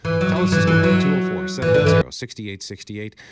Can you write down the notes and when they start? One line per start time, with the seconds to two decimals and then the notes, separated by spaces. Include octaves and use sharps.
0.05 E3
0.21 F#3
0.36 F#3
0.52 E3
0.67 E3
0.84 F#3
1.62 E3
1.74 D3
1.86 E3